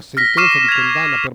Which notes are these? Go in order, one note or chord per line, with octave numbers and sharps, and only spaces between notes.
F6 A#6 B6
C#6 D6 F6 C7 D#7 E7
G#6 F7